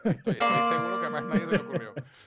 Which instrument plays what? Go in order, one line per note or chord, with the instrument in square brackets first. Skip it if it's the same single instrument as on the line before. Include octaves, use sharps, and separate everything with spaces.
[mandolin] A#3 D5 C6